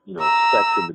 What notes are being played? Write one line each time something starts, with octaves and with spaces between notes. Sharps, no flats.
A#5 E6